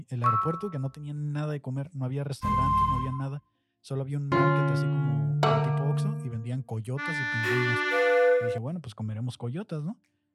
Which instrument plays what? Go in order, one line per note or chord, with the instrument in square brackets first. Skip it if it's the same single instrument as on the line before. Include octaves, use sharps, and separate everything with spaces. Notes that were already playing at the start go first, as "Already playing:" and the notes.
[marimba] C#6 E6
[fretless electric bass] A1 F#2 G#3 [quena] C6
[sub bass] D3 [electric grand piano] C#4 [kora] F4
[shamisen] A3 F#5 [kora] A#3 [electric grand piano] D6
[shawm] D4
[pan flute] F#4
[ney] B4 [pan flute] F5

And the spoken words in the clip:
aeropuerto que no tenía nada de comer, no había restaurantes, no había nada. Solo había un market así como, como tipo Oxxo y vendían coyotas y pingüinos. Y dije, bueno, pues comeremos coyotas, ¿no?